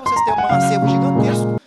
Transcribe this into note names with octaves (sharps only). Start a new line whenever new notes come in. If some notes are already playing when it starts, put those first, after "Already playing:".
C6
A#5
G#5
F#5
C#3 F#3 F5
C#3 F#3
A#2 G#3